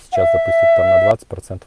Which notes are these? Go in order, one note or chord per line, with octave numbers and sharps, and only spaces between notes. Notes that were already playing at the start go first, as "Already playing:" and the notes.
F#5
E5